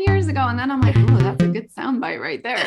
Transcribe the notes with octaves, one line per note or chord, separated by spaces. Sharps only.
G2
G#2
A#2
A#2
C3
F3